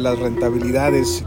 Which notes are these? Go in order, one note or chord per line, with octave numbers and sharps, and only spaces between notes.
F4
F4
C5
F4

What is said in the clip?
las rentabilidades